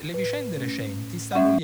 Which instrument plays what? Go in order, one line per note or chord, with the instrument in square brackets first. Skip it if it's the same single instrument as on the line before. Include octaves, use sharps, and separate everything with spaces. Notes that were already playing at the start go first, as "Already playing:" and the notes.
[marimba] A2 B4
A3 C#4
A2
F#5
A3 C#4 E5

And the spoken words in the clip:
le vicende recenti stanno lì